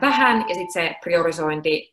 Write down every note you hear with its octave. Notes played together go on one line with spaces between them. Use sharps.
A5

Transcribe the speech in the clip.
vähän, ja sitten se priorisointi